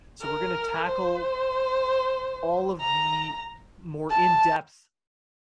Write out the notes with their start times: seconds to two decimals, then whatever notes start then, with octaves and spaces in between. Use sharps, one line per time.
0.21 A#4
0.87 C5
2.80 A#5
4.10 A5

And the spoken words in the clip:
So we're going to tackle all of the more in depth